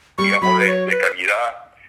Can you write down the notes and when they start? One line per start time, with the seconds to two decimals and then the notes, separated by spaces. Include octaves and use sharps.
0.18 G3 C#6
0.42 F#3 B5
0.60 B4
0.67 C#5
0.91 B4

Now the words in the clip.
digamos, de, calidad